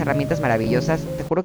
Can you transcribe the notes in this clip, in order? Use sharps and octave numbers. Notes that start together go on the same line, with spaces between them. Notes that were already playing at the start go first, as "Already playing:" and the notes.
Already playing: E1 D2 D3
D#5
D5
C#5
D2 C#3 E3 C#5
C5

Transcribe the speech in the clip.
herramientas maravillosas. Te juro